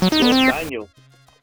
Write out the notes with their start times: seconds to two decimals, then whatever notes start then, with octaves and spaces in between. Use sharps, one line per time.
0.02 F#3
0.12 D#4
0.22 B3
0.32 C4